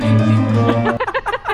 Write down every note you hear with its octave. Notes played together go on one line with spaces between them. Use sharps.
A2 D4
A2 D#4
A2 C4
A3
A#2 A#3
A#2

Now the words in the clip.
geht.